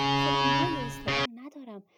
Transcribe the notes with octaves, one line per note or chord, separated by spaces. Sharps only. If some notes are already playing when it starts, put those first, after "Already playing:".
Already playing: C#3
C#3